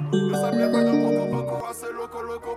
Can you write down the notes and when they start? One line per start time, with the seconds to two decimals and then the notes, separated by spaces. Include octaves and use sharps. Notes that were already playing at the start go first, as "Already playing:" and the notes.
Already playing: D3
0.13 G3 F#4 A4
0.33 G3 D5 F#5
0.52 A#3 D5
0.63 D#5
0.73 A#3 A#4 D5
0.92 D4
1.12 D4
1.32 C3